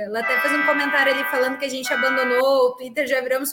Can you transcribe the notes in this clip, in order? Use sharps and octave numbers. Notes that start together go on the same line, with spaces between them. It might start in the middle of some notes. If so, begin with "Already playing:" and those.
B3 D4 G4 E5
B3 E4 G4 F#5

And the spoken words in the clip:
Ela até fez um comentário ali falando que a gente abandonou o Twitter, já viramos